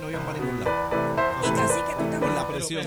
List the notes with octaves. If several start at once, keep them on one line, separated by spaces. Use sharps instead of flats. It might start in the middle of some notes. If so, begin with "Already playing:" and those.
Already playing: C5
C2
B2 B3
E2 B4 D5
C3 E3 A3 B4 D5
E2 C5 E5
C5
C3 E3 A3 B4
C5
E2 B4 D5
C3 E3 A3
E2 B4 D5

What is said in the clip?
no iban para ningún lado. Eso Y casi que tú también. Por la presión.